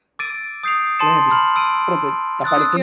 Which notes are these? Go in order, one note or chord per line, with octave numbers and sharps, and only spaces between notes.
D6 E6 A6 D7 D#7
D#6 G6 C7 D7 F7
A5 C6 A6 C#7 E7
A#5 B5 F6 F#7
E6 D7 D#7
D#6 E6 F#6 A6